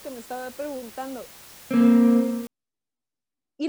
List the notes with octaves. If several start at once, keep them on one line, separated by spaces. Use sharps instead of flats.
A#3 C4